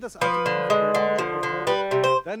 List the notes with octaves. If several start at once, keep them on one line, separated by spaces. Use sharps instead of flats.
F3 B4
D3
G#3
D3
F3
D3
G3 B4
C3
C5